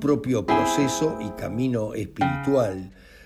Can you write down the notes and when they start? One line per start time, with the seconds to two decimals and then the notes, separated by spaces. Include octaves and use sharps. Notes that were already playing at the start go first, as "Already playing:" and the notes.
0.48 C4 E4 G#4 G#5
2.21 C#3 G5